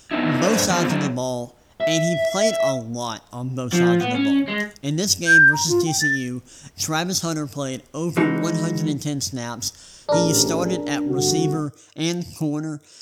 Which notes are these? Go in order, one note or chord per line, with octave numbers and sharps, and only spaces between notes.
B3 D#4 E4
F#2 A3 D4 B4 C5
E3 A#3 B3 F4 G#4 C5
F#3 E4 G#4
E5
F3
B3
C#4
G#3
G6
A#5
F4
G5
A6
E3 G#3 D#4 F#4
A1 D4 G#4 A#4
C2 D3 F#4